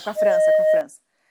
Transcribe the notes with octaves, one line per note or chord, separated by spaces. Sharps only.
D#5